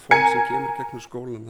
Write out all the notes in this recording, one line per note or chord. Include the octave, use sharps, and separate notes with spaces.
A#4 G#5 G#6 C#7